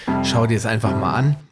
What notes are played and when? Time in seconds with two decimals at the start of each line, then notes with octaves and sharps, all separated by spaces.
0.07 F2 C3 G3
0.85 F2 C3 G3